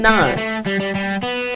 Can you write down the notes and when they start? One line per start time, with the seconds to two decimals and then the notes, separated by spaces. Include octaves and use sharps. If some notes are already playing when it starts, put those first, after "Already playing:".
0.09 A3
0.22 G3
0.37 A3
0.66 G3
0.80 G3
0.95 G3
1.23 B3